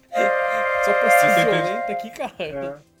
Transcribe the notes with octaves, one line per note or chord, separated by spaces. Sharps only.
C5 D5 D#5 F5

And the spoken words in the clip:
É. Só pra ser violenta entende... aqui, cara. É.